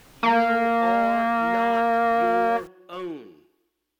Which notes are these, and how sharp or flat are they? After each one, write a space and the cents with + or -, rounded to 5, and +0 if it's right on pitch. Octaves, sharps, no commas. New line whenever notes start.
A#3 -10